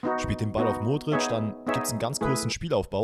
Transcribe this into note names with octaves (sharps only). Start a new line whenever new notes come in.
B3 D#4 F#4
B3 D#4 F#4
B3 D#4 G#4 C#5 E5
B3 D#4 G#4 C#5 E5
A3 E4 G#4 B4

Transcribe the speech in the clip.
Spielt den Ball auf Modric, dann gibt es einen ganz kurzen Spielaufbau.